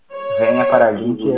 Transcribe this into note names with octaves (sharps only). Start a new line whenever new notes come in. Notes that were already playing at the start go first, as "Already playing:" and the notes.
C#5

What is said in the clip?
venha para a Link, uhum.